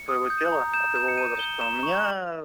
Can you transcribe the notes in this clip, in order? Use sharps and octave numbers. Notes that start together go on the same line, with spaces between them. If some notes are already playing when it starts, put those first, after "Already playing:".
Already playing: C#7
D#6
G6
A#5
G6 E7
G6 E7
C#7
G6 D#7
G6 G7
A#5 E7
C#6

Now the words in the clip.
твоего тела, от его возраста. У меня